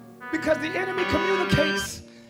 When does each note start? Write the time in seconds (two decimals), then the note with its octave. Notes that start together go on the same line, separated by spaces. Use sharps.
0.22 B3
0.98 G3 C#5
1.49 G6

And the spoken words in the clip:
because the enemy communicates